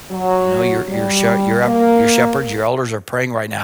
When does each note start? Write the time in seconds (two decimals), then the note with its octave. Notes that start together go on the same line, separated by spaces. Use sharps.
0.11 F#3
0.89 G3
1.65 A#3